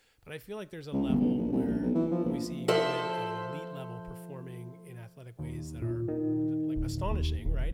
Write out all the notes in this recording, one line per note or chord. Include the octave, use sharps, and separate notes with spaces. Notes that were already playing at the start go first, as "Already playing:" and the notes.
C#2
G1
B1
A#1
C2
A#1
B1
E3
F3
A#1
F3 A4 C5 E5
D#2
A#2
D#3
D1
D#2
D#1